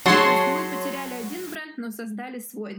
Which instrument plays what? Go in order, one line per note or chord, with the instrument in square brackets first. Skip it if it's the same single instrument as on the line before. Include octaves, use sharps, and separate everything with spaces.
[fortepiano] F#3 G#3 [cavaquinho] F#4 [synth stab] C#5 A5 C6